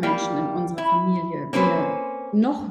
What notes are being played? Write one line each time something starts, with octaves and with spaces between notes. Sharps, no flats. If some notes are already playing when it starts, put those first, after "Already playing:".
G3 A#3
E4
A#3 C4 C#4 B4 C5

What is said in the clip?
Menschen in unserer Familie mehr noch